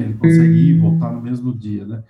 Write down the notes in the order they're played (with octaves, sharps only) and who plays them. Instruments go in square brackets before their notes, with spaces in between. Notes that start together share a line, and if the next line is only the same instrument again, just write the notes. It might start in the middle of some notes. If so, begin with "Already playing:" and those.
[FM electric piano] E3